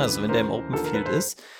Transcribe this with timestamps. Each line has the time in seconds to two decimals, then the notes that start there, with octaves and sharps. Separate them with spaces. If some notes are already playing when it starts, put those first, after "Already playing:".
Already playing: D2 C#3 E3 B4
0.29 D#2 C#3 E3 A#4 C5
0.72 D#2 D3 F3 A4
0.84 A#4
0.94 B4
1.05 C5